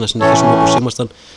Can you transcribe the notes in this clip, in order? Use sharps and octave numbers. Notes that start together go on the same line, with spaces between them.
A2 E3 A3 C#4 A4 C#5